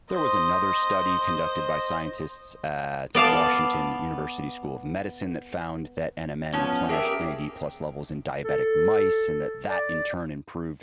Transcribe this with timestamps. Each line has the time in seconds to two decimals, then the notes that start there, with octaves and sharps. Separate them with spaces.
0.12 C5 D#5
3.15 B3 D5 F5 A5
6.54 F3 B3 C#4
6.89 G4 G#4 A#4 E5
8.44 A4
9.70 D5